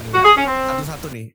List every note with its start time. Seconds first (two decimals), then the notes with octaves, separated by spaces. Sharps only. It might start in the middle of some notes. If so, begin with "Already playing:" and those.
0.13 F#4
0.24 G#4
0.35 C#4
0.47 C4